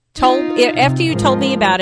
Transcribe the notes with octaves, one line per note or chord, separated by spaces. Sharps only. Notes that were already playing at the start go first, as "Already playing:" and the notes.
D#4 F4
C3
G#2 F3 A#4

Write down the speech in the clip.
told after you told me about